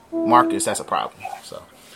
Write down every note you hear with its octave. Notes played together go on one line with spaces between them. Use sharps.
B2 G#3 B3 E4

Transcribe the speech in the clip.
Marcus, that's a problem. So,